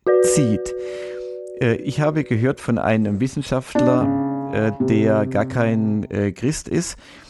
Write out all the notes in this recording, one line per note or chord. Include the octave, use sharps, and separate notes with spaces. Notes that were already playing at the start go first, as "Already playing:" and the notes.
F#4 B4 D5
D4
C#3
C3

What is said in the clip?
zieht. Äh, ich habe gehört von einem Wissenschaftler, äh, der gar kein äh, Christ ist,